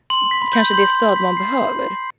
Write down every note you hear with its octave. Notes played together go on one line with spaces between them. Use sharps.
C6 F#7
B6
B5
G6
C6 G6
F#7
B6
C7
G6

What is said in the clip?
kanske det stöd man behöver.